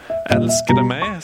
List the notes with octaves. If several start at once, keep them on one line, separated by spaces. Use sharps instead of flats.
E5
A#2 G3 D#5
E5
B2 G3 A#5
C#6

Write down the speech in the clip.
Elsker det meg,